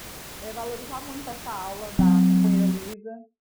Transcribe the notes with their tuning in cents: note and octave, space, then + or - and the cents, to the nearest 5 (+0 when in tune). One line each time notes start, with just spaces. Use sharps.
F#3 -10 C4 -20